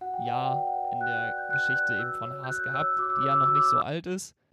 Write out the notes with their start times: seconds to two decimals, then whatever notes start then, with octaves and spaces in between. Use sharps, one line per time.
0.01 F#4 F#5
0.14 G5
0.26 B4 D5 F#5
0.38 G5
0.50 F#4 G5
0.67 F#5
0.76 B4 D5
0.84 G5
1.01 F#4 F#6
1.25 B4 D5
1.38 G6
1.49 F#4 F#6
1.69 F#6
1.74 B4 D5 G6
1.99 F#4 E6
2.25 C#5
2.44 G6
2.48 F#4 F#6
2.74 C#5 E6
2.99 F#4 D6
3.10 E6
3.21 C#5 D6
3.32 E6
3.43 F#4 D6
3.55 E6
3.65 D6